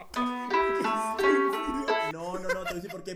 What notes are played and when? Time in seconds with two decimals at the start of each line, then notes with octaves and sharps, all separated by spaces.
0.16 B3
0.50 E4 G4
0.84 A3
1.19 C#4 G4
1.53 A3
1.88 E4 A4